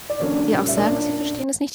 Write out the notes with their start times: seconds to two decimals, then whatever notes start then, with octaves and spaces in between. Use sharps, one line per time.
0.10 D5
0.19 D3 F#3 A#3 C#4 D4 C#5
0.49 A#2 G3 C#4
0.68 E5
0.77 A#2 A#3 C#4 D4 D5